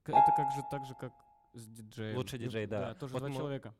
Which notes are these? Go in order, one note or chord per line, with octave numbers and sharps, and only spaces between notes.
F5 G#5 A5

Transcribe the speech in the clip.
Это как же так же, как с диджеем. Лучший диджей, да. Да, тоже Вот два мы- человека.